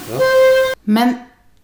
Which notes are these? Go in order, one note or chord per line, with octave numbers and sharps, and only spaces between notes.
C5